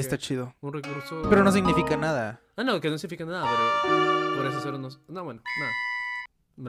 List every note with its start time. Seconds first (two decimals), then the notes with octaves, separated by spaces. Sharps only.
0.84 C#4 C#6
1.24 G#1 G2 B2 F#4 C5 C#5 D#5
1.65 C#2 A3 C4 A#4 D#5 G#5 B5 D#6
3.43 D5 A#5 F6
3.84 D#3 F#4
5.46 B5 A6 C7 C#7